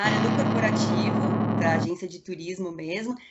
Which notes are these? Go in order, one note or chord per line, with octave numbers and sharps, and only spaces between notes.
C#2 A2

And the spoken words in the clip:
área do corporativo, para agência de turismo mesmo,